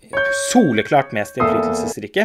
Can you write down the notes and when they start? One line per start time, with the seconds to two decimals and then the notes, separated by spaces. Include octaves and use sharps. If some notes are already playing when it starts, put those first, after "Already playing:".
0.13 C#5 G6
1.40 E2 A#3 A4 E5 D#6 C7